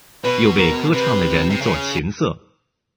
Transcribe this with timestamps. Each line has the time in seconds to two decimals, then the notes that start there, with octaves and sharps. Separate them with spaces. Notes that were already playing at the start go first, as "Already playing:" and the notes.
0.24 B2 B4
0.59 A#4
0.93 C3 B4
1.50 C3
1.62 C#3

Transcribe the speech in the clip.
又为歌唱的人做琴瑟。